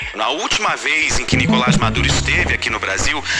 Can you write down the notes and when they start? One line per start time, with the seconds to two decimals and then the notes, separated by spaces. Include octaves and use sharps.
1.32 D2 G#2 C4
1.45 E3 A3
1.67 D3 E3 G3 G#3
1.82 G#1 A2
1.97 G1 C#2
2.34 D#1